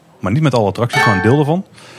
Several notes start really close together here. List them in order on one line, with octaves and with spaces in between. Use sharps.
F#5 A4 G5 C#6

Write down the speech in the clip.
Maar niet met alle attracties, maar een deel daarvan.